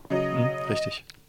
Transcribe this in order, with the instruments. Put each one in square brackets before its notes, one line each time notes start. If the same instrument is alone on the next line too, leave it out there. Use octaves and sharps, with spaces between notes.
[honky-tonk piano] C#3 F#3 [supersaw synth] D#5